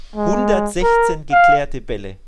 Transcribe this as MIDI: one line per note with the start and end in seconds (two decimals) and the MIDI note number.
0.16 0.67 56
0.82 1.13 70
1.32 1.55 77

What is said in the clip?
116 geklärte Bälle.